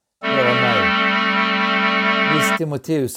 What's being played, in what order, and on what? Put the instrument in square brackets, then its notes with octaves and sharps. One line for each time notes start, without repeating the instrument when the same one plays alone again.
[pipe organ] G3 A3 C4 A4